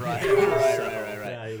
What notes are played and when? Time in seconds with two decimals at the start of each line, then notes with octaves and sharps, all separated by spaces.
0.24 G4
0.31 G#4
0.37 G5
0.44 B5
0.51 E5